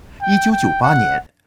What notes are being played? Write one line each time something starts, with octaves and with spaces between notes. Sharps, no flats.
G5
G5
F#5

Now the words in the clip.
一九九八年，